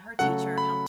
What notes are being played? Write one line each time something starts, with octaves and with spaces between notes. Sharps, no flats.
C#3 F#3 A3 F#4 A4 F#5
B5